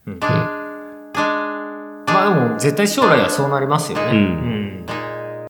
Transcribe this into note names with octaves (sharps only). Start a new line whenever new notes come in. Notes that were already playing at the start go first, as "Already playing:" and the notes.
G#3 D4 G#4
G#3 D4 G#4
G#3 D4 G#4
G#3 D4 G#4
A#2 G#3 D#4 G#4
A#2 G#3 D#4 G#4